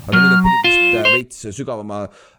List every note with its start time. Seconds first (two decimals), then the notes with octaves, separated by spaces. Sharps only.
0.13 F#3 F6
0.44 A#5
0.64 F4 E7
1.05 C5 F7